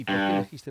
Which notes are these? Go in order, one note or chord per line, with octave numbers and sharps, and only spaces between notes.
G2